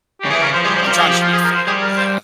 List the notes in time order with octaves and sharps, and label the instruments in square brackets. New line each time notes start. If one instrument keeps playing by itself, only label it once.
[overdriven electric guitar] C#3 [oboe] G4
[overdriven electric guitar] E3 [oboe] G#4
[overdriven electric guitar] C#3 [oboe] A#4
[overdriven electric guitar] F3 [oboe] C5
[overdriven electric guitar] G3 [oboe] G#4
[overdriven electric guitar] F3 [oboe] C5
[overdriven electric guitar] G3
[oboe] A#4
[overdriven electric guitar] F3
[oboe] G#4
G4
F4
G#4
A#4
C5
[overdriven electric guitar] G3 [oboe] G#4
[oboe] A#4
C5